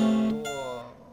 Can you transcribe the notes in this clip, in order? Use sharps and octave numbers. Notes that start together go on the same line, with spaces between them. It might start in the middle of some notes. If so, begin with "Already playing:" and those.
Already playing: C3 E3 A3 C#4 F5
F5